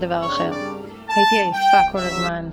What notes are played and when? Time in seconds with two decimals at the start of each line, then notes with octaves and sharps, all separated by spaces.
0.20 C#3 G3 D4 C#5
0.50 D5
1.08 A5
1.53 G5
1.96 C#3 F#3 E5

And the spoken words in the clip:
דבר אחר. הייתי עייפה כל הזמן,